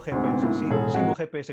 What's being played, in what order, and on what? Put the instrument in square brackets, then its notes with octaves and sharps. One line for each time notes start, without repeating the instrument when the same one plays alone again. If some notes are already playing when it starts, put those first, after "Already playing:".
[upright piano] D2 G#2 [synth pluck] C3 C4
[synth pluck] B3 C4
A3 A#3 E4
[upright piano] E1 G#4 A4 [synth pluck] A2
[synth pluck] F3 C4 [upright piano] G#3 F#4